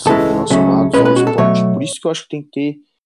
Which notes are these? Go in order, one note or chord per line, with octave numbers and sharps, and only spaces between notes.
C#2 C#3 E3 G#3 A4
C#2 C#3 F#3 A3 C#4
B2 G#3 C#4 B4
B4
F#4
A4
B2 F#3 A3 C#5